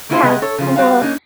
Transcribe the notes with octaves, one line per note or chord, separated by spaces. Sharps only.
A#3 C#4 E4 F4 G#4 C5
C3 G3 G#3 G#4 D#5 F#5
A4 C#5
C#3 F3
G3 F#4 F5
A#3 C#4 D#4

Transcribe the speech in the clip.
他通过